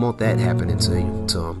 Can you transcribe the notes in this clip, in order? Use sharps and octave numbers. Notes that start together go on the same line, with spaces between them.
A#2 F#3
F2 A2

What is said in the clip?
want that happening to you to them